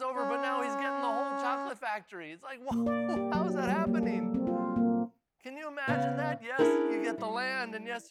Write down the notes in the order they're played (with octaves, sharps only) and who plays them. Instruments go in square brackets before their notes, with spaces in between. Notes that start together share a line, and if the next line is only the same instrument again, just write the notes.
[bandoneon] C#4 C#5
[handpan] A#3
D5
G4
F#3
G3
A#3
A4
C4
F4
A#3
[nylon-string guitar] C#3 B3 F5
C#4 D4 E4 G#4 A#4
G3